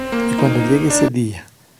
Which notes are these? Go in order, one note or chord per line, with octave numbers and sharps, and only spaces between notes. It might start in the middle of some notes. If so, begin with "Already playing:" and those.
Already playing: C4
A#3
D#4
D4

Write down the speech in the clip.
Y cuando llegue ese día